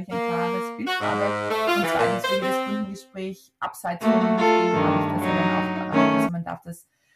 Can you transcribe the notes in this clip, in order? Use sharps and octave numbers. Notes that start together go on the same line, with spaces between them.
A#3
F#4
G#2
A3
F4
E3
A#2
C5
C4
A3 A#3 F#4
F4 A4
G2 D#3
F#3 D#4
D#3 A3 C#4